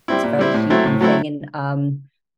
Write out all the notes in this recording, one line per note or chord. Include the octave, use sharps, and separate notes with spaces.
G3 C4 E4
A#2
G3 C4 E4
A2
F#3 A3 C4 E4
A2
F#3 A3 C4 E4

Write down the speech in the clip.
It's a very human thing, and um,